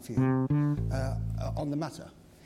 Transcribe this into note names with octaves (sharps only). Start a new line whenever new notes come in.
C3
D3
A1